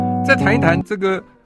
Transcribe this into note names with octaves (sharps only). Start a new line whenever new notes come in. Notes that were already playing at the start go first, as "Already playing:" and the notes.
Already playing: G#2 F#3 B3 F#5
F#2 C#3 G#3 C#4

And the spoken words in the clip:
再谈一谈这个